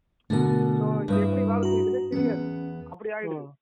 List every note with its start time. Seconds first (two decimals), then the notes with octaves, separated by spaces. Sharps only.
0.30 B2 D3 A3 A#4
1.08 G2 G3 E4 B4 D#6
1.63 F#4 A#5
2.12 E2 B3 C#4